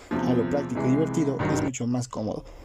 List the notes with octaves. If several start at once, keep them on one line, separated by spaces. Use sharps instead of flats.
E2 C3 F3
C2 C3 E3 G#3
A1 G2 D#3 F#3